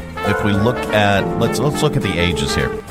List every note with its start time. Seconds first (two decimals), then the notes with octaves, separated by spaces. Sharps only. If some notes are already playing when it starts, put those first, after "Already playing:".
0.24 A4 B4 C5 F5 F#5
0.51 A3 D#4 C#5
0.90 C4
1.20 E3 F3 F4 G4 A4
1.41 D3 G#3 G4
2.27 A3 G#4 A4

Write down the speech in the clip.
if we look at let's let's look at the ages here.